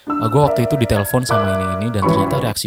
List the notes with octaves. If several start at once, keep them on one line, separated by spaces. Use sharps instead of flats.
D4 E6
A#4 D5 E5
G#6
A#4 D5 E5 D6 F#6
G#1 E3 C#4 B5 C#6